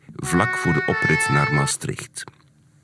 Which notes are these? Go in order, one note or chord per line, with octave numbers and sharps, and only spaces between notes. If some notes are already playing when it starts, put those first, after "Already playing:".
F#4
A4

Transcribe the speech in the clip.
vlak voor de oprit naar Maastricht.